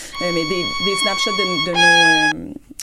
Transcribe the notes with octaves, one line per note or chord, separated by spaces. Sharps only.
C#6
G#5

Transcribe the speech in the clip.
euh, mais des des snapshots de, de nos euh,